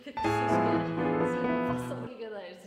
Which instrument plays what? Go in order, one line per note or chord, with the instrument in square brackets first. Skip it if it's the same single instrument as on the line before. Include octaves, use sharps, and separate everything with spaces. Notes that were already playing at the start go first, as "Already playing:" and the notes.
[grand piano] A5
A2 G#4 G#5
F3 G#3 B3 E4
E3
B3 D4 F4
G#4
A4
F3 B3 B4
B3 E4
B2